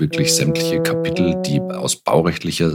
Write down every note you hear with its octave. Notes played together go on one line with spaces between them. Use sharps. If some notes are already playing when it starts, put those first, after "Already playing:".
E3
E3
F#3
F#3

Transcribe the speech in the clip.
wirklich sämtliche Kapitel, die aus baurechtlicher